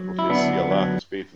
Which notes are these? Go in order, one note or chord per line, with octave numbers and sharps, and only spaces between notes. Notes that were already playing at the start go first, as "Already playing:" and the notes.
Already playing: F#3
E4
D2 B3 D4
F#3